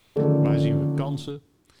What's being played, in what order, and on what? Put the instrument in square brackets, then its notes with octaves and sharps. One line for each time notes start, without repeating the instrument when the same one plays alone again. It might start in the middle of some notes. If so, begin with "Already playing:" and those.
[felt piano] D3 D#3 F3 A3 A#3 C#4